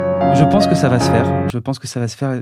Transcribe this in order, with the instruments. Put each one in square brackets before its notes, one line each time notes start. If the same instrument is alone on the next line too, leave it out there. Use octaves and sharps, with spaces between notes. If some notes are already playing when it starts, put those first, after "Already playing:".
Already playing: [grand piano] F#2 C#3 F3 C#5
F#2 C#3 F3 F5
D#5
F#2 C#3 F3